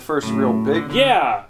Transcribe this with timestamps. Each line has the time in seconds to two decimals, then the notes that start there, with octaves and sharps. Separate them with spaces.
0.23 A2 C#3 F#3 A3
0.73 D3
0.90 D3